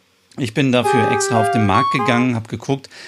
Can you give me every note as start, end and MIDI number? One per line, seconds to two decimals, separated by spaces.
0.84 1.80 67
0.84 1.19 68
1.34 1.61 77
1.74 1.95 85
1.99 2.24 68
1.99 2.20 84